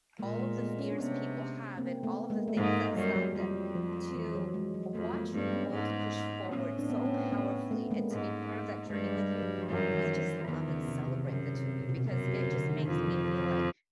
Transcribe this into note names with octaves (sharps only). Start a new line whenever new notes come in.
A#2 G#3 A#3
G#3 A#3
A3 B3
C#4
D4
C3 B3 C#4
A#3 C4
A3 B3
G#3 A#3
A3
G#2 G#3 A#3
A3
F#2 G3
F#3
F2 G3
F3
E3
F#3
G#3
F#3
F2 A3
G#3 A#3
G2 A3 B3
B3 C#4
G#2
A2 B3 C#4
C4 D4
B3
C4
B3 C#4
B3 C#4
A3 B3
G#3 A#3
G#2
G2 G#3
G3
F#3
F3
F#2 E3
D#3
E3
F3
E2 D#3
C#3
C3
C3
F#2 C#3
C3
B2
C3
B2
F#2 C3
C3
D3
D3
D#3
F2
F3
F3
F3